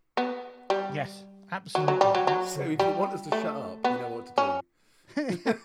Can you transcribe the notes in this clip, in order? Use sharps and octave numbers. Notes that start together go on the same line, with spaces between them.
B3
G3
F#3
F#3
G3
F#3
F#3
G3
A3
B3
C#4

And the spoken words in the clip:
Yes, absolutely, absolutely. So if you want us to shut up, you know what to do.